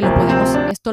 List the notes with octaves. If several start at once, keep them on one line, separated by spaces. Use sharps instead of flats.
D2 C3 F3 A#3
C4
D4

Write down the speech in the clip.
lo podemos, esto